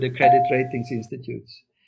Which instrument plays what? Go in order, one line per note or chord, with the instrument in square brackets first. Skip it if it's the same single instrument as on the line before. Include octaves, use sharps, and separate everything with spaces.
[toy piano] F5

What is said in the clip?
the credit ratings institutes.